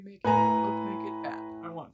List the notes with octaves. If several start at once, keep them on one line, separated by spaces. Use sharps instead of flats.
A2 B4 G#5 A#5